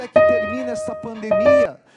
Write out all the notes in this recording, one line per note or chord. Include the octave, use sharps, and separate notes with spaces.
D#5
D#5
D5